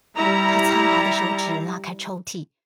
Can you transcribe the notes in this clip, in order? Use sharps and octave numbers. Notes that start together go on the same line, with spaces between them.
G3 E4 A#5